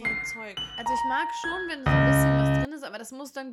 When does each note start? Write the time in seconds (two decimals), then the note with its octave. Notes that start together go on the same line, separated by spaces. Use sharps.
0.05 C7
0.57 F#7
0.86 A#5
1.44 G#6
1.86 C#2